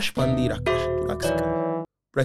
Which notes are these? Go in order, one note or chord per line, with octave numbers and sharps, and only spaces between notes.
D#1 B2 B3 D4 D#4 E5
F#4 G#4 C5 E5 D6
D#3 E3 F#3 C#5 D5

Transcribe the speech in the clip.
expandir a caixa torácica, para